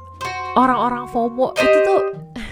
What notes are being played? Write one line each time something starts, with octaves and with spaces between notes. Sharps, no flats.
F#4 C5
G4 C5 D#5 G5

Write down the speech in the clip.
orang-orang FOMO itu tuh